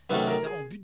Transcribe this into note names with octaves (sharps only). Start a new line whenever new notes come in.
C3 D#3 F#3 A3 C#4 B4
A#4
G#4